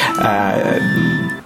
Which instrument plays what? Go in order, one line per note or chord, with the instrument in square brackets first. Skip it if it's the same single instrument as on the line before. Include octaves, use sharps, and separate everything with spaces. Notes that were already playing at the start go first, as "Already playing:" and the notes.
Already playing: [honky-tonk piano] E4
[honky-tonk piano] E3 [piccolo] E6
[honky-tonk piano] A#3 [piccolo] G6
[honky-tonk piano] C3 [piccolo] A6
[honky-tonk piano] E4